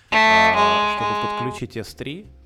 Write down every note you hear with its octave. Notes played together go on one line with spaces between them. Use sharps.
A3
G#3
G#3